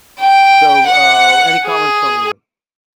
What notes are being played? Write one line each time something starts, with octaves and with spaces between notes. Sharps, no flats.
G5
F#5
G#4